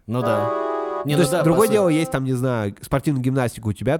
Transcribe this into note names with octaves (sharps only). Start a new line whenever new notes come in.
G3 E4 F#4 G#4
C4